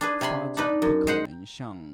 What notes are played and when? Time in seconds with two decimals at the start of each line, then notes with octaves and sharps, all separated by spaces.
0.01 D4 G#4 B4
0.21 C3 G#5 B5 C6
0.57 D4 D#4 B4
0.82 F#2
1.07 G#3 C5 F#5